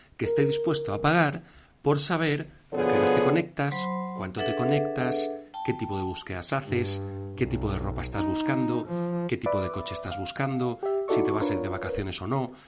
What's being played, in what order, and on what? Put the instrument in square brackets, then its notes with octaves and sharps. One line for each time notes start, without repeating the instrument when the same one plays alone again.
[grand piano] A#4
[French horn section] B2 D3 F3 B3 G#4 C#5
[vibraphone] F#3 C5 B5 C6
D4 G#4 A4 B4 E5 F#5
G5 A5
[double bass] G2
B1
D#4
F3
[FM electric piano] B4 D5 E5 D6
F5
G4 E5
D#4 E4 F#4 A4 D5 C#6
D4 F4 A#4 B4 C#5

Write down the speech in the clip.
que esté dispuesto a pagar por saber a qué horas te conectas, cuánto te conectas, qué tipo de búsquedas haces, qué tipo de ropa estás buscando, qué tipo de coche estás buscando, si te vas a ir de vacaciones o no,